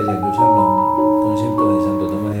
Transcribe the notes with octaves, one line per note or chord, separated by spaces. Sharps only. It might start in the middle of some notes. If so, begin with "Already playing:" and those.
Already playing: D#4 F#4 C#5 E6
F#5
G#5
D#4 F#4 C#5 A#5
B5
B5
D#4 F#4 C#5
D#4 F#4 C#5 C#6